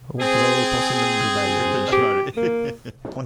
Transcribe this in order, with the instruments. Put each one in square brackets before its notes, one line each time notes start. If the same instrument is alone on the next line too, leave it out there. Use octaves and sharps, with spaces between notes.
[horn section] C4 G#4
[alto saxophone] G4
A#3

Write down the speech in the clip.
On pourrait penser même global, euh, Michel. on